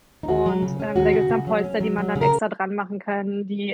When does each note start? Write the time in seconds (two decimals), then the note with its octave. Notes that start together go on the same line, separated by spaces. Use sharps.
0.23 D#4
0.28 D#2 F#4
0.46 F#3
0.62 C#3
0.80 C#4
0.96 D#2 F#4
1.13 C#3
1.30 C#3
1.47 F#3
1.64 C#4
1.80 F#3
1.98 F#3
2.16 C#3
2.21 A#4